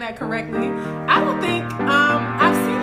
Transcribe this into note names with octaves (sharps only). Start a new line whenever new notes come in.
D#3
G3 A#3 D#4 G4
D#3
G3 A#3 D#4 G4
A#2
G3 B3 D4
A#2
G3 B3 D4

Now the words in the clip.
that correctly. I don't think um, I've seen